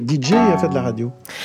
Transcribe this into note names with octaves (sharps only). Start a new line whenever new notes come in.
B3
F#2 A3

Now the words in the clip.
DJ et à faire de la radio?